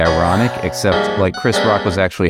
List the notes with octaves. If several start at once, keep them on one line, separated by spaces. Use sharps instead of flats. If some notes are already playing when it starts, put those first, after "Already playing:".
B2 C#4 G#5 A#5 D6
G#2 F3 G3 G#3 A#3
F#5
G3 G#3 A#3 C4 D4 B4